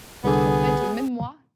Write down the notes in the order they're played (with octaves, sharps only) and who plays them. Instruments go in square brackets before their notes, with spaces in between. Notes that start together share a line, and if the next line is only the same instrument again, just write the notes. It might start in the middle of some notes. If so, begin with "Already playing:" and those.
[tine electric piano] C2 D3 [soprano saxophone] B3 [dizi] G#4